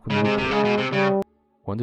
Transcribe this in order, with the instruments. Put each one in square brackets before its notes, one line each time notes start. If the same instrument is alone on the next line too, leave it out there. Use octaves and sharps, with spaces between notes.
[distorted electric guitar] C#3 [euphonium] G#3
[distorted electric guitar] C3
C3
[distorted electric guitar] C#3 [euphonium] G#3
[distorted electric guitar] B2
C3
[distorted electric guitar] C#3 [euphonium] G3